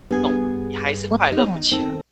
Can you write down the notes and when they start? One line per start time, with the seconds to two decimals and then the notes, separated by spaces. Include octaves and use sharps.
0.11 G2 B3 G#4 G#6
1.32 D#4
1.72 D#3 C4 A4 A#6